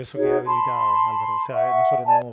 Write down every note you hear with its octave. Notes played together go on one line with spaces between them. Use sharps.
D#4 F#4 G#4 C#5
A5 B5 C6
E5 F#5 C#6
D5 G#5 A5